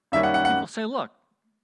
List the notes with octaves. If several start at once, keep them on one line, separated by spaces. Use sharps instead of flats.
F#2 D#3 G3 A#3 C#4 E5
F#5
F#5
F#5